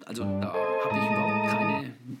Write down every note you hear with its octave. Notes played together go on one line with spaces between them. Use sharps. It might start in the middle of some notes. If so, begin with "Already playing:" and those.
G2 D4
A4 C5 D#5 G#5
A2 G#3 D#5 A5 A#5 D#6